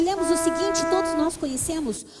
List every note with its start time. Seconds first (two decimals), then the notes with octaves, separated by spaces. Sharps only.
0.18 E4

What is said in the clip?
lemos o seguinte, todos nós conhecemos,